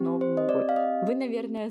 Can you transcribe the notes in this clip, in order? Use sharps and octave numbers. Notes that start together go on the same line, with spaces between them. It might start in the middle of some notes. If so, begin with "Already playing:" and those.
Already playing: C4 G4
C5
D#5
D5
F5
D#5